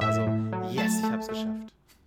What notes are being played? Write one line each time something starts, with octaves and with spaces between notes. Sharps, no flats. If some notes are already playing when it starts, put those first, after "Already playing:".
A2 E5
A2
F#3
A3 A5
A3
A3